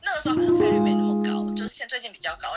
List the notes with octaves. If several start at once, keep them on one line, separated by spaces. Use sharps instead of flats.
D#4
F4
F4
G#4
G#3